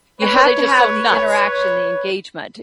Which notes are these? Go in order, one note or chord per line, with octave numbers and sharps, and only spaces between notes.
B4 C#5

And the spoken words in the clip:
You And have they to have the nuts. interaction, the engagement.